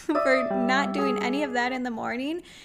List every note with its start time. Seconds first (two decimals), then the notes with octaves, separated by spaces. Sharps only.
0.15 D5 E5 D#6
0.51 G3
0.98 G#4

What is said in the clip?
for not doing any of that in the morning